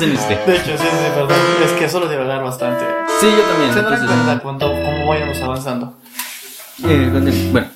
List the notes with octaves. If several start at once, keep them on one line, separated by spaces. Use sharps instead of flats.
G#2
E2 E4
E3 F3 A3 E4
E4 D5
D#4 F4 A4 D#5
F#6
A#2 B3 D4 A#4
E2 E3 E4 D5
F#2 E4 F4